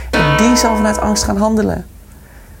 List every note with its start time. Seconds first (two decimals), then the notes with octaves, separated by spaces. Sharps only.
0.13 A3 B3 D#4